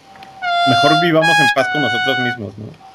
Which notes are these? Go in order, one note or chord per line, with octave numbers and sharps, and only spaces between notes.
F5
G#5
F#5